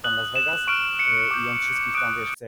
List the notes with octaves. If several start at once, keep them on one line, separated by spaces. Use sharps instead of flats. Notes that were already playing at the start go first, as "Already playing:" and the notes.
D#6 F#6 F#7
E7
C#6 F6 D7
C#7
D6 G6
D#6 F#6 D7